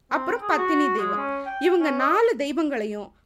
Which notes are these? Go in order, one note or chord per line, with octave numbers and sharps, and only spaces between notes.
C4
G#4
F#4
G#3
C#4
G5
C#4
D#5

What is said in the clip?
அப்புறம் பத்தினி தெய்வம். இவங்க நாலு தெய்வங்களையும்